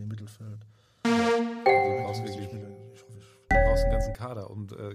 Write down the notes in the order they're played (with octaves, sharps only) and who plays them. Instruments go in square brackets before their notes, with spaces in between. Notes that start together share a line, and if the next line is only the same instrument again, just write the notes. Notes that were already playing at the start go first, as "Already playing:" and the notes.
[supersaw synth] A#3
[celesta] G4 C5 [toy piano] F#5 G5
[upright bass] E1 D#3 [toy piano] C#4 [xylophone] C#5 B6